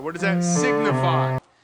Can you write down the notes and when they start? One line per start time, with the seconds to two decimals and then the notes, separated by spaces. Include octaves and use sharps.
0.20 F3
0.56 D3
0.91 C3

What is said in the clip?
What does that signify?